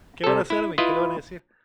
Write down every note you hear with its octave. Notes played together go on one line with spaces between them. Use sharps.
C3 A4
E4
E4 F4 B4 D#5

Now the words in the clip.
¿Qué van a hacer, me? ¿Qué le van a decir?